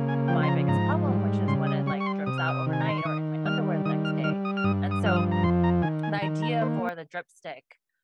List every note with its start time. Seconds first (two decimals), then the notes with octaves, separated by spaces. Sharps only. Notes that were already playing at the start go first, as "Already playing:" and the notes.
Already playing: C#3 A#3
0.08 G#5
0.28 F3 G5
0.43 C6
0.48 A#5
0.68 G#2 A#5
1.08 G3
1.48 C#3 C6
1.67 D#6
1.86 G3 C#6
2.00 C#6
2.06 C6
2.26 C3 D#6
2.38 F6
2.48 D#6
2.66 D#3
2.73 G#5
2.81 A#5
2.89 C6
2.98 C#6
3.05 D#3 D#6
3.45 G3 F6
3.85 D#3 D#6
4.05 F6
4.24 G3 F6
4.45 D#6
4.57 F6
4.64 G2 D#6
4.91 D#6
5.03 F3 F6
5.16 D#6
5.32 A#5
5.43 F2 C6
5.64 A#5
5.82 D#3 G#5
6.03 G#5
6.22 D#3 A#5
6.42 A#5
6.62 A#3 C5